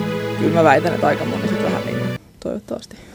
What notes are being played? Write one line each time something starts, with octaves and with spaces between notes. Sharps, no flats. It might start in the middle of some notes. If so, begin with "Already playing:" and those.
Already playing: A2 E3 G#3 G#4 B4
A2 G#3 A4
B4
C#5
D5
B2 F#3 D5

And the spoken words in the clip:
kyllä mä väitän, että aika moni sitten vähän niin kuin toivottavasti